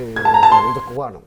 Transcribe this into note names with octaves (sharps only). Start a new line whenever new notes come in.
G#6
A5
A#5
A5
C6